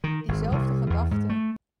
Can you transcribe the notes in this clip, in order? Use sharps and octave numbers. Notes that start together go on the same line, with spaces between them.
D#3
G#1
C2
E2
G#2
A3